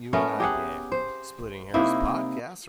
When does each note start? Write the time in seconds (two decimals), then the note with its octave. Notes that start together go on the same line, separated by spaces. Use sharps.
0.13 A3 B3 C#4 A#4
0.40 G4 G#4 F#5
0.92 C5
1.74 C3 A#3 D#4 E4